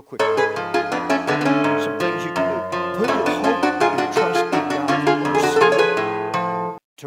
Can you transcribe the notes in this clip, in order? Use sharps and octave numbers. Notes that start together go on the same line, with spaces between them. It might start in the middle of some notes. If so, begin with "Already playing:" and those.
G#2 A4 C#5
G#4 B4
F3
F4 G#4
F2 B3 D4
A3 C#4
D3 G#3 B3
B3
A3 C#4
G#2
F3
F#2
F3
B3
F2 A3 C#4
B3 D4
F3 C#4 F4
D4 F#4
G#2 F4 G#4
D4 F#4
F3 F#4 A4
F4 G#4
F#2 D4 F#4
D4 F#4
D3 C#4 F4
F4 G#4
F2
G#4
D4 F#4
A4
F3 F4 G#4
C#5
G#4 B4
A2
F3